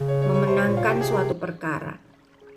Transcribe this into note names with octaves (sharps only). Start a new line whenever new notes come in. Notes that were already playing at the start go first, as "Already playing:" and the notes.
Already playing: C#3
C#5
C#5
C#5
C3 C5
A#2
F4
C3 G4
G#4
A#4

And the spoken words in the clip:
memenangkan suatu perkara